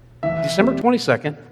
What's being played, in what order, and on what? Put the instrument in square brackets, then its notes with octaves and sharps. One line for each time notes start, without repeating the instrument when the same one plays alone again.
[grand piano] E3 [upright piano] E5
[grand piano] G3 C4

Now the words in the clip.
December 22nd,